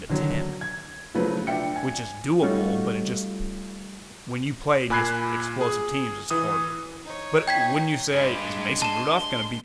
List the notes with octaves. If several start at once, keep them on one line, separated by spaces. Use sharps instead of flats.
D3 D#3 F#3
G#6
C#3 F3 F#3 A3 B4
D4 E5 G5 C#7
G#5
G3 A3 C#4 D#4 F4 F#4
A#2 G#5 B5 F#6 G#6 C7
G#4
E3 D#6
D#4 C#5
G5 G#6 B6
G2 G#3 D4
A5 C6 E7